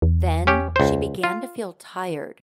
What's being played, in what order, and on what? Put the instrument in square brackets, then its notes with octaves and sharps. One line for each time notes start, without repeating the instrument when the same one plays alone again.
[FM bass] E2
[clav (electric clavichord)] C#4 G4
C#2 C5
F4